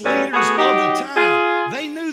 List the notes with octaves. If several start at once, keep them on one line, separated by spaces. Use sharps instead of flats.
A2 F#3 G3 B3 C#4
A3 B3 F#4 G#4
F#3 D#4 G4
F4 G#4